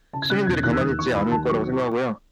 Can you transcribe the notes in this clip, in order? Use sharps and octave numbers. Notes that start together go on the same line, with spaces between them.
C#3 A5
G#6
C#3 F#6
E1 G#6
D#2 F#6
E6
E1 D#6
E3 C#6
D#2 B5
D#2 A5
F#3 C#6
A2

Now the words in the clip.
시민들이 가만히 있지 않을 거라고 생각하고요.